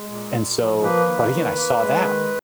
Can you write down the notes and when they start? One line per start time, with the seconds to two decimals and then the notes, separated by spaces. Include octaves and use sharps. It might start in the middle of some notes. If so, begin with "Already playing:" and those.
Already playing: G#3
0.10 A#2
0.35 A#2
0.59 F3
0.83 A#3 B4
1.07 D#3
1.32 D#3
1.56 A#3
1.81 G#3
2.05 D#3